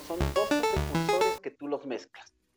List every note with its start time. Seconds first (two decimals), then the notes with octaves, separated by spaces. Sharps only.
0.21 C#2
0.36 C#5
0.51 D4
0.63 A4
0.76 D2
0.95 E3
1.09 G#4
1.21 A4